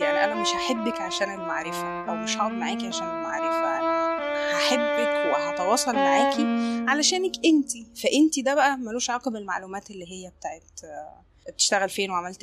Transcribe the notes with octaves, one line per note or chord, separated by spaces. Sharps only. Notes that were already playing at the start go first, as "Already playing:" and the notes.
Already playing: D4
F4
E4
F4
E4
F3
A3
A#3
E4
E4
E4
D4
C#4
A#3